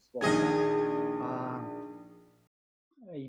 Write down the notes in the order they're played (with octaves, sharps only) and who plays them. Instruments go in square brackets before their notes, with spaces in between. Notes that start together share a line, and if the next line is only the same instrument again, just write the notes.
[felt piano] A#1 D#3 G#6 [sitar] D#4 G#4 D#5